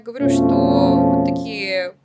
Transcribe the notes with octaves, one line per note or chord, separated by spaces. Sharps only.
F2 B2 F3 A3 C#4